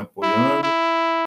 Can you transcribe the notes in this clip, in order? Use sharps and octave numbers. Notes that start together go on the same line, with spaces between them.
E4
E4